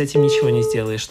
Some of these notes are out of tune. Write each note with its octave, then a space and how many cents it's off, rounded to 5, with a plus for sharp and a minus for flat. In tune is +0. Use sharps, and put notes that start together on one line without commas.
A4 -20